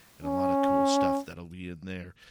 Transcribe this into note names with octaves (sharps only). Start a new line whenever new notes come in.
C#4